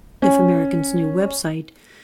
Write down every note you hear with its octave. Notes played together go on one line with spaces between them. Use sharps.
C#4